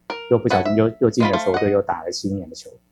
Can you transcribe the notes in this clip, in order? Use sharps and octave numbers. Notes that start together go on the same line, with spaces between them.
A#4
C#4 E4 A4 F#5
E5
G#3 F4 B5
A3 C5 F5
D#5 F#5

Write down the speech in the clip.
又不小心又又进了球队，又打了七年的球，